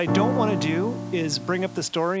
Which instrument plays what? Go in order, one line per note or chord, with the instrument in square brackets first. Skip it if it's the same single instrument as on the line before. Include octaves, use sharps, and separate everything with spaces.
[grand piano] A#2 F#3 D4